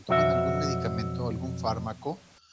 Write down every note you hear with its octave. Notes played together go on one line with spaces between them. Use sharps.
B1 F2 F#4 E5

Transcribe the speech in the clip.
toman algún medicamento, algún fármaco,